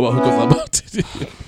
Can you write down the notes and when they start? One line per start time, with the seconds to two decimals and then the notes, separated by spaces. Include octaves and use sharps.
0.02 B3
0.07 C#4
0.11 E4
0.16 B4